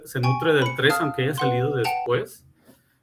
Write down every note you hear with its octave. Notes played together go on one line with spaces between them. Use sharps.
G5 G#5 C#6
B5 C#7
F5 A5 D#6 F6
B4 F#5 C6
F#5 G5 A5 E7 F7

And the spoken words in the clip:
se nutre del 3, aunque haya salido después,